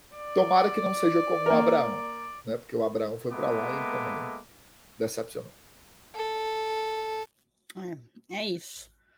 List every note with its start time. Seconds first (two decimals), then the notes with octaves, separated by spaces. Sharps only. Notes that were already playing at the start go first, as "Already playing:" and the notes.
0.17 D5
1.46 A#3 A#4
3.31 G#3 A#3 B3 A4 E5 D6
6.15 A4